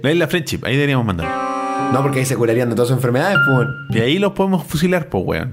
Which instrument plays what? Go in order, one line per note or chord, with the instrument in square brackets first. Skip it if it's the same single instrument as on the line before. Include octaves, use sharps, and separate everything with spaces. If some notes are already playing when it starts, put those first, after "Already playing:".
[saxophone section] G3 C#4 [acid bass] C4 [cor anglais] G4
[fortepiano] C#3
[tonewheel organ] C#3 [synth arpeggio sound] F6
[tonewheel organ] B2 G3